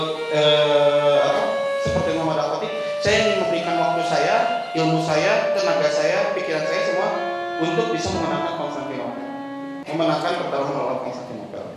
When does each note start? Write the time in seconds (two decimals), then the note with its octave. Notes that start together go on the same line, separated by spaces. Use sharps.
0.16 A#4
0.66 A4
1.15 C#5
2.65 D5
3.15 E5
3.64 F5
4.63 F5
5.13 D5
6.13 C#5
6.63 C#5
7.13 F4
8.13 E4
8.61 D4
9.12 C#4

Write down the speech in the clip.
eh, apa seperti Muhammad Al-Fatih, saya ingin memberikan waktu saya, ilmu saya, tenaga saya, pikiran saya semua untuk bisa memenangkan Konstantinopel, memenangkan pertarungan melawan Konstantinopel.